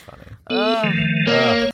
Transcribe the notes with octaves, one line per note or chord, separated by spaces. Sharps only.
B3 A4
D#3 F3 A3
A#3 C#5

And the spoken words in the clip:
funny. Ugh. Ugh.